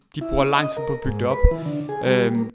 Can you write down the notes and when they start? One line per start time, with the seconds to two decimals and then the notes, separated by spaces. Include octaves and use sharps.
0.21 E4
0.40 C#4
0.55 D#5
0.77 A#4
1.05 G#2
1.31 B4
1.51 E3
1.65 D3
1.89 G#4
2.07 G3
2.35 A#3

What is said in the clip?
de bruger lang tid på at bygge det op. Øhm,